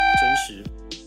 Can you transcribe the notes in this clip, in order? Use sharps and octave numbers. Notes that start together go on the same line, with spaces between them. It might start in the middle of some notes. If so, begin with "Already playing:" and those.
Already playing: G5